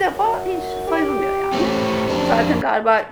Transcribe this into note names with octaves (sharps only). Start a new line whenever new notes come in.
F#2
G4
C3 A3 C#4
F2 D4